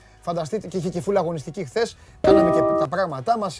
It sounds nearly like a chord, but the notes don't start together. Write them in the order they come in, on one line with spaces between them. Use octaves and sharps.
D#5 G4 E4